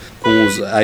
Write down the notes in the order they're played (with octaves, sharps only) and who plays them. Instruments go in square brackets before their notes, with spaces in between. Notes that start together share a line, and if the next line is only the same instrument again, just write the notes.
[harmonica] B4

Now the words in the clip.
Com os